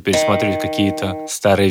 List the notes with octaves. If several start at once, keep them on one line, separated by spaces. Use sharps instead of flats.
D#3